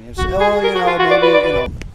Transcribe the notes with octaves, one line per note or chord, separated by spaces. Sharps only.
F#4
G#4
A#4
F#4
F4
F#4
D5
B4
D5
B4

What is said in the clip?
He'd say, "Oh, you know, maybe you know,